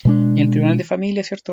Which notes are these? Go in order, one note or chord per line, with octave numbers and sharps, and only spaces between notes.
B2 G#3 D4